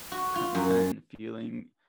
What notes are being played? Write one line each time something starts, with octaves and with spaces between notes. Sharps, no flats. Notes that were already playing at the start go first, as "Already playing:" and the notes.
F#4
F4
F#2